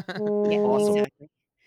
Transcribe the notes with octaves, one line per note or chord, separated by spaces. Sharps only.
G#3